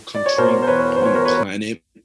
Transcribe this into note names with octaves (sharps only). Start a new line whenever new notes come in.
D5
C#5
B2 A#4 C5
C5
E2 B4 C#5
E1 C5
C#5
A#4 C5
B4 C#5